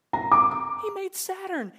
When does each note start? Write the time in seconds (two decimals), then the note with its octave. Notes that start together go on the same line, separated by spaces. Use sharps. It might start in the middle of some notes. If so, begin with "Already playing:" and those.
0.13 A#5
0.32 D6